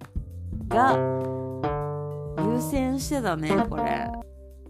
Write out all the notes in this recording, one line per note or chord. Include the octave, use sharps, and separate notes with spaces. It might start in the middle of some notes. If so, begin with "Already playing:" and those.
F2
A2
A#2
C3
D3
D#3
D#3
G3
A#3
A3
A#3